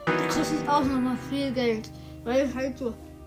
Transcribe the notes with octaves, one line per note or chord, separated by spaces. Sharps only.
D#3 E3 F#3 B3 D#4